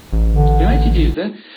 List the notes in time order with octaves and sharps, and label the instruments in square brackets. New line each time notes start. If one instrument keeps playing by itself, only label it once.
[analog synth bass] A1
[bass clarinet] D3